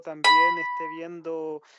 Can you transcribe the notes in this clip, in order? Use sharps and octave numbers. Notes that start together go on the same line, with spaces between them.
B5